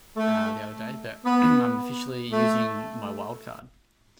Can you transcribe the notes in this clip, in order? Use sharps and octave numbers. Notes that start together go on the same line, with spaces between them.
A3
B3
A3